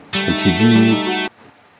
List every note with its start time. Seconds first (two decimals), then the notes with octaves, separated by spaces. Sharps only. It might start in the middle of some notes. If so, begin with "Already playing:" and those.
0.14 G3 A3
0.30 D#4
0.45 F#4
0.60 A4
0.75 G3
0.92 D#4
1.07 F#4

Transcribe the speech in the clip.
MTV,